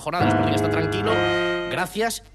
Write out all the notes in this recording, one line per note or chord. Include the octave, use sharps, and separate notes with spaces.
D#2 G#2 A#3 B3 E4
G#4
F3 D#5